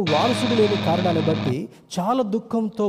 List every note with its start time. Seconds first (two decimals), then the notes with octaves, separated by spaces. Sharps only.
0.07 B1 G#2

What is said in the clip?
వారసుడు లేని కారణాన్ని బట్టి చాలా దుఃఖంతో